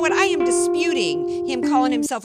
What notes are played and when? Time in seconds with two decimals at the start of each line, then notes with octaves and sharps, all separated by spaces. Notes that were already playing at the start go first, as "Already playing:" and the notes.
Already playing: F4
0.10 G4
0.40 F4
1.63 D4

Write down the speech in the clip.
what? I am disputing him calling himself